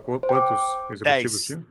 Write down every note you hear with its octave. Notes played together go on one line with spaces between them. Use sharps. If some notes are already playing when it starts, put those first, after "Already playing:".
C5
G5
D6